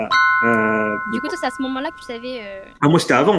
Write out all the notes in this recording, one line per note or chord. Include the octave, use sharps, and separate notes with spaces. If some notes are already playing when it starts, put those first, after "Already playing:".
C6 E6 F#6 C7